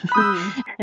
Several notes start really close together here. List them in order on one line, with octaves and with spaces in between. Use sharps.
F#6 B5 D#6 G6 E6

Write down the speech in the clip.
Mm.